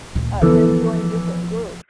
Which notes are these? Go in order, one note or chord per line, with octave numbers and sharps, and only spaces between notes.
D2 A#2
E3 F3 B3 A4